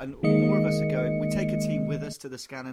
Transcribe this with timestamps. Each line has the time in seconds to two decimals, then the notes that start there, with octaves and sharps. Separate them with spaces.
0.23 D#3 G#3 A#3 D#5 C#7